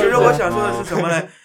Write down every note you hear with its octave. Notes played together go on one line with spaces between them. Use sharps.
D3
A#2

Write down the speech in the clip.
其实我想说的是什么呢？